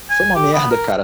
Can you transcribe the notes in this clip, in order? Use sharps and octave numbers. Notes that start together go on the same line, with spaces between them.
G#5
G4
B3
A#4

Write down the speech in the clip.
foi uma merda, cara.